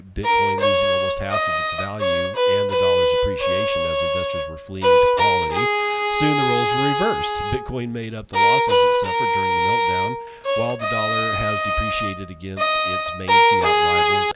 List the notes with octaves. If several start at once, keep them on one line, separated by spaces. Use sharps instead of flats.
A#4
C#5
D#5
C#5
B4
B4
C#5
B4
A#4
G#4
A#4
B4
A#4
C#5
D#5
D#5
A#4
G#4